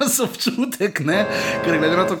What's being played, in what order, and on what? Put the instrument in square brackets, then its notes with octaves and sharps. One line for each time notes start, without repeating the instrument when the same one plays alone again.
[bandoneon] E2 A2 C3 G#3 C5 C#5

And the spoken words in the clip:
jaz občutek, ne? ker glede na to,